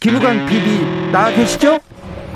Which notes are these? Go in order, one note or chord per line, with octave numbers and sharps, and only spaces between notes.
A#2
C#3
E3 F#3
F3 D4
D4 D#4